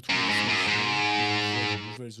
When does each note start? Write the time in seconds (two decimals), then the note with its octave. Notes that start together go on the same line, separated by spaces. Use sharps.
0.10 F#2
0.29 G#2
0.48 F#2
0.67 G#2